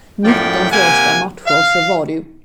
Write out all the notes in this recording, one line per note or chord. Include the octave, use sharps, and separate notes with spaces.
F#2 A2 F3 D5 G5
C3 A#3 F#5 G#5
F5